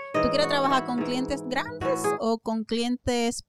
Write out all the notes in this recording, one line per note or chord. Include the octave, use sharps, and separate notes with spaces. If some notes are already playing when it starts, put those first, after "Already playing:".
Already playing: C#5
G#2 E3 D#5
F#4
F#4
E4
G#2 E3
A2 E3 F#4
G#4